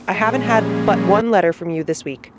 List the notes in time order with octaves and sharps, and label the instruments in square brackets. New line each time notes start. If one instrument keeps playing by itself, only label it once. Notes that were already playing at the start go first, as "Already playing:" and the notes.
[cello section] A#2 F3 A#3 C#4 G#4 [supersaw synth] G#3
[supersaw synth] G3
G3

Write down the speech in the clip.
I haven't had but one letter from you this week.